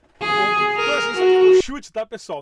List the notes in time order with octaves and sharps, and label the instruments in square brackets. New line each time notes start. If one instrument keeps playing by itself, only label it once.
[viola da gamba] G#4
A#4
F#4